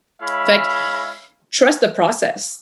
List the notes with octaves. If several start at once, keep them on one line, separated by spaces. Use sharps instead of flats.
G#3 E4 C#5 E5 F5 B5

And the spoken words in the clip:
Fait trust the process.